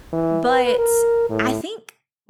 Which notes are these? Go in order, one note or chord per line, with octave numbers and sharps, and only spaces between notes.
E3
B4
A#4
A2